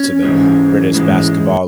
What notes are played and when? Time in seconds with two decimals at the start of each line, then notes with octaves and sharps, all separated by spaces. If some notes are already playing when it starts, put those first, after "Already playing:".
Already playing: C#4
0.23 G#2 E3 G#3
0.94 G#2 E3 G#3